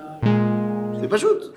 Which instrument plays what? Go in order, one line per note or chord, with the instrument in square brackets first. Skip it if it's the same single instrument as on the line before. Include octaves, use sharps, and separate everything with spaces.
[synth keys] A#2 G#3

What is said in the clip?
C'est pas shoot.